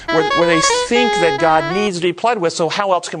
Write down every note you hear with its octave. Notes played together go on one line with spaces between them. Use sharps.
E4
G#4
C#5
B4
C#5
C#5
A#4
B4
G#4
E4
D#4
E4
F#4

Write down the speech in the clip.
where, where they think that God needs to be pled with, so how else can